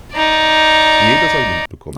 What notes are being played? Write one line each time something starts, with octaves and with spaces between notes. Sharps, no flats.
D#4 D5